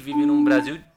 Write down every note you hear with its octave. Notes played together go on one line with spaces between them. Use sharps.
D4